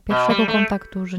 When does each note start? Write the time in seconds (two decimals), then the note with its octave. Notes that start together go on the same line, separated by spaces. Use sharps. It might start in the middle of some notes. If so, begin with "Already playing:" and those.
0.10 B2
0.29 G3
0.48 A3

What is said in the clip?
pierwszego kontaktu, że